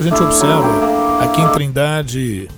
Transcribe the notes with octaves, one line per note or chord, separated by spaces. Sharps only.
A3 D4 E4 A4
C#3 F#3 B5
D4 G5
A#3
G#3 D4 A4 D5